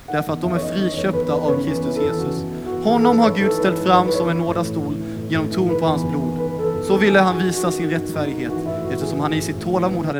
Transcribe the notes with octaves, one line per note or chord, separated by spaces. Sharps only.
D#3 F#5
E2
E2 E5
C#5
D#3 D#5
D#3 D#5
E2 C#5
E2 B4
D#3 B4
B4
C#3 C#5
E2
B4
E3
A4
E2
C#3 F#4
E2
E3
F#4
E2
E3 G#4
A4
G#2 B4
G#2 C#5
E3 A4
E3 B4
G#2
G#2 C#5
B4
E3 C#5
E3
A2
A2
E3
E3
A2
A2
E3
D#3 B4
E2
E2
D#3
D#3 B4
E2 A4
B4
E2
A4
D#3
D#3 G#4
G#2 F#4
G#2
F#4
D#3
D#3
G#2
G#2
D#3
E3 F#4
A2 E4
A2 F#4
E3 G#4
E3
A2
A2
E3
E3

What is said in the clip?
därför att de är friköpta av Kristus Jesus. Honom har Gud ställt fram som en nådastol genom tron på hans blod. Så ville han visa sin rättfärdighet eftersom han i sitt tålamod hade